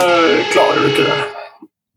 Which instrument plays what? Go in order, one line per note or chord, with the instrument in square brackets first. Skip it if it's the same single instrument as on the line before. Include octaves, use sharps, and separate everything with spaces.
[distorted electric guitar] G#4 A4